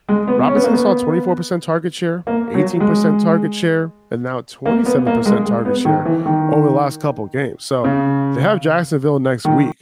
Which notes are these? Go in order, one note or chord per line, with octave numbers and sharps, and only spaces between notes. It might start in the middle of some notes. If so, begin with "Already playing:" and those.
G#3
B3
C#4
B3
A#3
B3
A#3
F#3
G#3
A#3
B3
A#3
G#3
G#3
B3
D#3
E3
D#3
C#3
D#3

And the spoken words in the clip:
Robinson saw 24% target share, 18% target share, and now 27% target share over the last couple games. So they have Jacksonville next week.